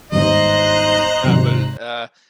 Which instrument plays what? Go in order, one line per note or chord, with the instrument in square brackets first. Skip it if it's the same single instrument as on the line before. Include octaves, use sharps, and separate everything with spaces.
[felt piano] G1 D#2 G#2 [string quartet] C5 A#5 F#6 [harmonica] D#5
[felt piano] G#1 G#2 C3